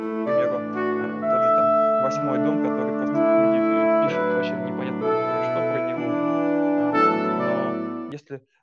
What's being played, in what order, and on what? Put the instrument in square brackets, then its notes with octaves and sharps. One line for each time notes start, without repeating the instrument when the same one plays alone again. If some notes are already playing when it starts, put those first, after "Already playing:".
Already playing: [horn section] A3 E4
A2 E3 D4 D5
F#4
D3 A3 D4 E5
D3 A3 D4
D3 A3 E4
A2 F#3 D4 B4
B2 B3 E4 A4
E3 D4
A2 F#3 B3 E4 A4
D5